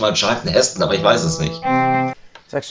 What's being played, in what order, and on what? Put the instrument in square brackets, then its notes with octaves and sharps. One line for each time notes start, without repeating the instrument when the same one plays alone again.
[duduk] E3
[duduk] C3 [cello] C4 [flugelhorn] G5